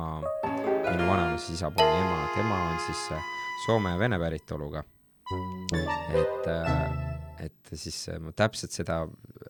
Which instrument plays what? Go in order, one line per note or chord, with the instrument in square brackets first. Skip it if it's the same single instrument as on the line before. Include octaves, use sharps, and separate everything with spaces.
[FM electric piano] C#5 D#5
[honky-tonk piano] A1 C#4 [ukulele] A5
[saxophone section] F#2 A2 [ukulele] G4 G#4
[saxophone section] G#2 E3 B4 [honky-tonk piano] E4 F5
[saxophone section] A#3 F4
[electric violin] F4 G#4 [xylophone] A#4 E5 A5
[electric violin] B5
[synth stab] F#2 B5
E2 D3 E3 C#5 A6
D5 A5 A#5
G4 B4 C5 D#5
D#2 C3 E5 A5 E7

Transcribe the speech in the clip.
äh, minu vanaema siis isapoolne ema, tema on siis äh, Soome ja Vene päritoluga. et, äh, et siis äh, ma täpselt seda